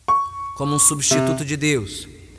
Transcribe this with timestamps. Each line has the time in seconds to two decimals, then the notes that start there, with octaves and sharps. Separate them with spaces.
0.08 C#6
1.11 C3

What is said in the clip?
como um substituto de Deus,